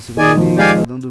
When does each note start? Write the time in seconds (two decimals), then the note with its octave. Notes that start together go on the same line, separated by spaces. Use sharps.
0.17 D#3 G#4 D5 G#5
0.37 F3
0.57 G#3 G4 D5 F5 G#5